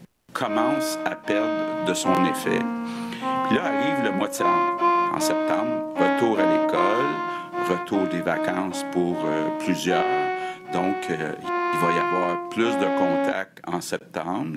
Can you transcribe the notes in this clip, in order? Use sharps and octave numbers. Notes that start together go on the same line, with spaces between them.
D#4
D#4
C4
A#3
C4
C#4
F4
F4
D#4
C#4
D#4
F4
F4
D#4
D#4
C#4
D#4
F#4
F#4
F4
C#4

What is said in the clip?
commence à perdre de son effet. Puis là arrive le mois de septembre. En septembre, retour à l'école, retour des vacances pour euh, plusieurs. Donc, euh, il va y avoir plus de contacts en septembre.